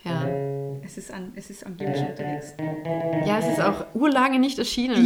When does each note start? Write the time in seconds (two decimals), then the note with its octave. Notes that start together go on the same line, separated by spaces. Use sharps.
0.09 C3
0.21 C#3
1.80 D3
1.87 C#3
1.94 D3
2.19 D3
2.59 D#3
2.85 E3
3.00 E3
3.13 D#3
3.39 E3
3.49 D#3
3.60 E3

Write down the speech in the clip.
Ja. Es ist, an, es ist angeblich schon unterwegs. Ja, es ist auch urlange nicht erschienen.